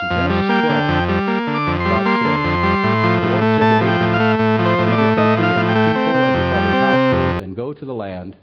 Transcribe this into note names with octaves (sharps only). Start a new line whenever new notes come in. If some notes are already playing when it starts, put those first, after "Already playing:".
Already playing: F5
F2
G3
A#3 G5
D3
F2
G3
A#3
D3
D6
F2
C6
G3
A#3 C6
D3
F2
G3
A2
F3
A2
A3
A2 A5
F3
G5
A2
F5
A3
A2
F3
C5
A2
D5
A3
A2 D#5
F3
F5
A2
G5
A3
C4
C3
F2
G3
C4
C3
F2